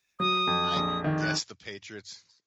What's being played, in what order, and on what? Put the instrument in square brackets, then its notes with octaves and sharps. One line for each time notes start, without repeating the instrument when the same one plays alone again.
[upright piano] F#3 [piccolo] D#6
[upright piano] F2
A#1
D#3
[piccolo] F#6